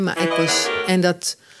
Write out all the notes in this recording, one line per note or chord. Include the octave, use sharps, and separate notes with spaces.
E3
E4 D#5
E2 D#3 D4 C#5 F#5
A3 F#4 G4 A#4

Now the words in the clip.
Maar ik was, en dat